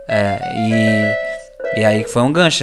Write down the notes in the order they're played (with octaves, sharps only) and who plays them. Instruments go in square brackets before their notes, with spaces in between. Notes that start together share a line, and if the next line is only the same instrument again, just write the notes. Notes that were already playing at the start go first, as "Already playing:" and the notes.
Already playing: [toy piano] C#5
[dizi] E5
F5
F#5
F5
[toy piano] C5 D5 [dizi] E5
[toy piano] C#5 D#5
C5 D5
C5
[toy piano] B4 C#5 [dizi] E5
[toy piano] B4
A#4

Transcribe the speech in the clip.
É, e, e aí foi um gancho.